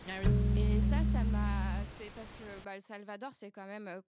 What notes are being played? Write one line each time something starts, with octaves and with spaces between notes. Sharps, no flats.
B1 G#3